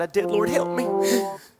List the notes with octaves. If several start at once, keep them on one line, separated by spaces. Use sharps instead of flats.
F3
G3